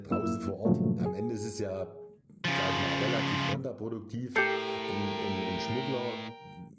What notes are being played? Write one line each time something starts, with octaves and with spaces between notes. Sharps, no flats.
F#2 A#3 E4 E6
G2 A#2 C#3 F3 F#3 A3
G#4
C#3 F3
A2 G4 A4 A#4 G5 G6 C7 C#7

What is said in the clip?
draußen vor Ort. Am Ende ist es ja, sage ich mal, relativ kontraproduktiv, ein, ein, ein Schmuggler